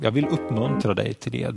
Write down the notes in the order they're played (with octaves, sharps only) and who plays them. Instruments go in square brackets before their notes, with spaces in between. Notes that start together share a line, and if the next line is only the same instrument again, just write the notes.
[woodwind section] F2 [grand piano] D#4 G4
[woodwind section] G3 [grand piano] G#3 C4